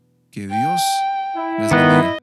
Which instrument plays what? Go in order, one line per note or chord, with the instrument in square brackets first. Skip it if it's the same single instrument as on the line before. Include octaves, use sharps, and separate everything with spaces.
[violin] G5
[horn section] E4
[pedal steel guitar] D#3 B3 [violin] D#5